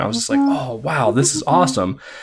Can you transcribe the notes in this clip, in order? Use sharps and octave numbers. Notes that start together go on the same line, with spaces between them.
A#3
C#4
F4
F4
D#4
C4